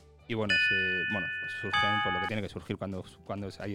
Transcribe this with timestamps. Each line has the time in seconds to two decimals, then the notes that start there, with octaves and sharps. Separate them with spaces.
0.49 F#6 A6 D#7 F#7
1.73 G#5 D#6 G#6 C#7 F#7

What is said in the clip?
y bueno, se, bueno pues surgen por lo que tiene que surgir cuando, cuando hay